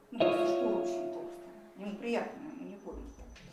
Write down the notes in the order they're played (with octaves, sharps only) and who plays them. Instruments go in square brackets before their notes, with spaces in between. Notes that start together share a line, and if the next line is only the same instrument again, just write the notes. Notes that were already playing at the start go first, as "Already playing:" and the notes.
[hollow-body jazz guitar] F4 C#5 D#5 E5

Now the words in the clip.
Ну, просто шкура очень толстая. Ему приятно, ему не больно.